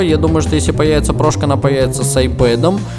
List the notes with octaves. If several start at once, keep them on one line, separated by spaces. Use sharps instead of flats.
E2
E2
B2
B1
B2
G2
D3
C3
C#3
D#2
C3
A#2